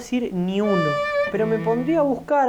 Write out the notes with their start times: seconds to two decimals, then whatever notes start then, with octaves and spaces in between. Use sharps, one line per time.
0.66 D5
1.32 E3